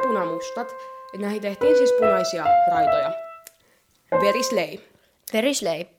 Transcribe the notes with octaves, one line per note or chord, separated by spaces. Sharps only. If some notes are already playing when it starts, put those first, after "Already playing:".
Already playing: C5
B4
E5
F5
F5
E5
C5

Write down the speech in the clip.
punamustat, että näihin tehtiin siis punaisia raitoja. Very slay.